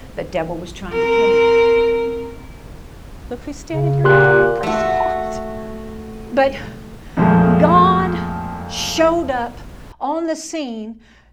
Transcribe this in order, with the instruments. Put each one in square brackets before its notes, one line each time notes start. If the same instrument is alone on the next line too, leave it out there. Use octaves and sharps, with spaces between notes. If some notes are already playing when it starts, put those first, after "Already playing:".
[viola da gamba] C4 A#4
[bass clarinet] C#3
[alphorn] A#2 [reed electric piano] G4 C6 F#6
[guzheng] A3 F#4
[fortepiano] F2 A#2 F3 G#3 A3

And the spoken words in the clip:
The devil was trying to kill me. Look who's standing here today. Praise God. But God showed up on the scene.